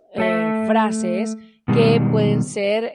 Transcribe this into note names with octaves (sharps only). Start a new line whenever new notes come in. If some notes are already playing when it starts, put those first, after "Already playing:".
A3 A4 E5
B2 D#3 G3 G#3